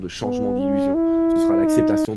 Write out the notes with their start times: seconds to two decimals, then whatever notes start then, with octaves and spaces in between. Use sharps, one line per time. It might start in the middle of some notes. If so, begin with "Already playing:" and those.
0.23 B3
0.59 C#4
0.95 E4
1.66 D#4